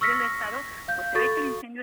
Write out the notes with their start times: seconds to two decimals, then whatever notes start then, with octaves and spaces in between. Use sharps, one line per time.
0.01 C#6 E6 F6 A#6 B6 C#7
0.88 F5 G6
1.15 F#4 A4 C#6 A6